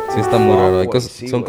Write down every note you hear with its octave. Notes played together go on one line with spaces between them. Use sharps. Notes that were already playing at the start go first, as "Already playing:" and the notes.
Already playing: A4
G4
F#4
F#4